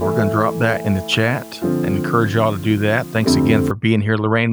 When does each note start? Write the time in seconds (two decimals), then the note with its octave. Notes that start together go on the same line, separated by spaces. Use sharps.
0.01 E3 A3 E4
1.62 D3 F3 C4 F4
3.24 F2 D3 A3 C4 G4